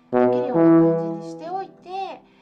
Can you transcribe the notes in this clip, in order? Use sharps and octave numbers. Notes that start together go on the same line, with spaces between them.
B2
E3